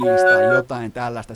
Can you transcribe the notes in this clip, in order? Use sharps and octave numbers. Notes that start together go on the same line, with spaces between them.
F#4 C#5 B5
F#6
F6